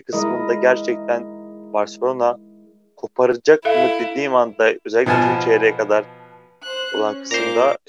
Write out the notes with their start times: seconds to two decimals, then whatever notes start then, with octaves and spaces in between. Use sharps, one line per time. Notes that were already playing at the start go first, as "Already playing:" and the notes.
0.13 G#3 E4 A#4 D#5
3.65 E4 A4 E5 F5
5.06 B2 F3 B3 G#5 A5 F6
6.63 C5 F#6
6.94 C#4
7.31 A#2 C5 A#5 D6